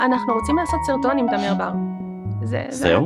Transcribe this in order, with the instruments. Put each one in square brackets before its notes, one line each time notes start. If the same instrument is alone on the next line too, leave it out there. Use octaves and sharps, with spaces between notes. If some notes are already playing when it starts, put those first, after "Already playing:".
Already playing: [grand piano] A#5
B5
[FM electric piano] G#3
[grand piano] C#6
[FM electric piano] D#2
[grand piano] B5
[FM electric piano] D#2 [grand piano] A#5
[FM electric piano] C#4
[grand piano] E5
[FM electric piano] C#4
[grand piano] F#5
[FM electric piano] F#3
F#3
F#3
G#2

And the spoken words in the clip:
אנחנו רוצים לעשות סרטון עם תמיר בר. זה, זה היה?